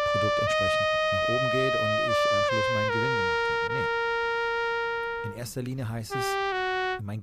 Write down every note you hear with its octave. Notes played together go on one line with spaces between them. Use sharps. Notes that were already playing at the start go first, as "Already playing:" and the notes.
Already playing: D5
D#5
D5
C5
A#4
A#4
G4
F#4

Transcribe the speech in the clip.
Produkt entsprechend nach oben geht und ich am Schluss meinen Gewinn gemacht habe. Nee. In erster Linie heißt es, mein